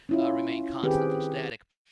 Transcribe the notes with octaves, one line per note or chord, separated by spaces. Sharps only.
C#4 E4 F4
D#3 C4 G4 G#4 B4